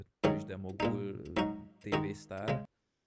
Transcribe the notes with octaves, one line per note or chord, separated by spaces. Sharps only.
G#2 D#3 F#3 C#4 G#4
A#2 G#3 D#4
G#2 F#3 D#4 F#4
D#3 G#3 D#4 F#4
C#3 G#3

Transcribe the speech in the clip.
tőzsdemogul tévésztár.